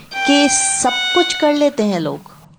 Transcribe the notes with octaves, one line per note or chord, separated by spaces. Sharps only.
G5
F#5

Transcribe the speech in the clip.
کہ سب کچھ کر لیتے ہیں لوگ۔